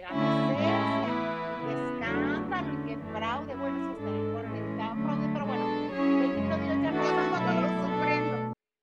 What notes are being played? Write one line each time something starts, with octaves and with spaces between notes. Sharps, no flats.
D3 A3 C#4 E4
A2 G#3 C#4 E4 A4
E3 B3 E4 B4
C#3 E3 B3
E2 C#3 F#3 A3 D4
D3 A3 C#4
F#2 E3 A3 D4
F#3 C#4 E4
G#2 G#3 D4 A4
A2 E3 G#3 C#4
D3 F#3 A3 C#4
B2 G#3 D4 A4
F#3 C#4 E4 G#4 C#5
F#2 C#3 G#3 C#4
E3 A3 D4 F#4 A4
B2 F#3 A3 E4 A4
B2 A3 D4 A4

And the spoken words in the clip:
ganó Cecia y qué escándalo y qué fraude. Bueno, si hasta en el foro le gritaban fraude, pero bueno, bendito Dios, ya pasamos Yo tampoco lo comprendo.